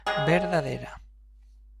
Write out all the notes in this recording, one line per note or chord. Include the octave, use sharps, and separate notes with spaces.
G#3 G4 G#4